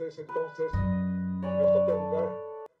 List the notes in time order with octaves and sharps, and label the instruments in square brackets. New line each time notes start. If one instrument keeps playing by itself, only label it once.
[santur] B4
[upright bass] F#2 [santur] D#5
[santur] C#5 D5 G#5
A4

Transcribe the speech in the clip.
ese entonces, y nos tocó jugar